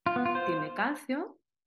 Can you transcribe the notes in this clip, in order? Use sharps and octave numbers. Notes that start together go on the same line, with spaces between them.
F4
B3
F4
C5